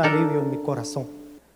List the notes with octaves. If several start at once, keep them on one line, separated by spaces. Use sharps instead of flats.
D4 A4 A#4